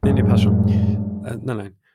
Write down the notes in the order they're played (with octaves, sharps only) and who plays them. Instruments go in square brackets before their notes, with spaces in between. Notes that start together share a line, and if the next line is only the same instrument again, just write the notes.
[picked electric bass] F#2 A2 G#3